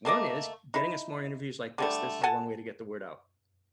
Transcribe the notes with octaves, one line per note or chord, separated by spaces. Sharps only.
A3 A#3 D5 D#5
D#4 E4
D3 G3 A3
A4 F#5 G#5 A5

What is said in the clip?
One is getting us more interviews like this. This is one way to get the word out.